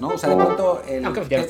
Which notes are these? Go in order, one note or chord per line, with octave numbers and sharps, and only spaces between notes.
A4
F#2 A4
G4
A4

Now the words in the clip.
¿no? O sea, de pronto el